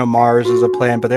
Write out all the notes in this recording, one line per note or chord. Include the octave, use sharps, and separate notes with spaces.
D4 F5
F#4 B4
D4